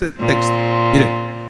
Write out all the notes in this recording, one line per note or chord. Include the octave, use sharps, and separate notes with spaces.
A#2 C4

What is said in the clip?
texto? Mire,